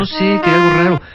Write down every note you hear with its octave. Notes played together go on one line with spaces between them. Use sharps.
D#4
F4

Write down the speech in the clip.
no sé, que hay algo raro.